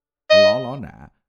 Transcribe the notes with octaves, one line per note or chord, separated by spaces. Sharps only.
D#5